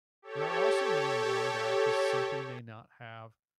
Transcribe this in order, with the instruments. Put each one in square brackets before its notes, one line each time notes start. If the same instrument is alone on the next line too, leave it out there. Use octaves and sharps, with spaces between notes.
[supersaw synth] G4 A4 C#5